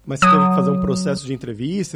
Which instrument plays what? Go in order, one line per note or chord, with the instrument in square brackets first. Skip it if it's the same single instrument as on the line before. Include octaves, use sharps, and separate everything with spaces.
[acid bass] F#3 [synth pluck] D#6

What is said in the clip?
Mas você teve que fazer um processo de entrevista